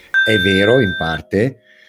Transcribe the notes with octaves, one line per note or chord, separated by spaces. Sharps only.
G6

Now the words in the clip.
è vero in parte,